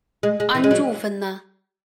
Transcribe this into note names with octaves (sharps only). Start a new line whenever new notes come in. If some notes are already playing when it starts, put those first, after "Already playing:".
G#3
G#3
E3
G#3
F#3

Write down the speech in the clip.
安住分呢